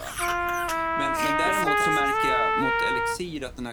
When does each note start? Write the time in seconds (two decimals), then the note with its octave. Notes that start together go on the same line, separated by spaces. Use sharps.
0.21 F4
0.68 E4
1.17 D#4
1.66 G#4
2.14 A4
2.62 A#4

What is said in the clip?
jag. Men, men däremot så märker jag mot Elixir att den här